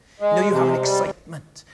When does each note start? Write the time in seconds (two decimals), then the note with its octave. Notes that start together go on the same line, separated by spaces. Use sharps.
0.20 G#3
0.51 C3
0.80 G3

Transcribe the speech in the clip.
You know, you have an excitement.